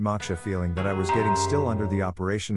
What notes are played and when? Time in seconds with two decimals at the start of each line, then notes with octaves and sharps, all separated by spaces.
0.20 B3
0.77 F#3 G#3 G4 G#4
1.09 F#2 C#3 C5 E5 A#5
1.54 D#3 G3